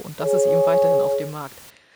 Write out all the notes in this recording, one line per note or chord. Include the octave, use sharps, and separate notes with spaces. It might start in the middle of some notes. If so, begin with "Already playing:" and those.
G#4 C#5